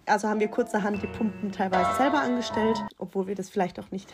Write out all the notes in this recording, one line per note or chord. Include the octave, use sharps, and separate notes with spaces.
E4 A4 F5
A#2 F#3 E7
G3 A3 E5 F5 E6 B6
C#3 G#3 A#5 B5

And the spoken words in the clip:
Also haben wir kurzerhand die Pumpen teilweise selber angestellt, obwohl wir das vielleicht auch nicht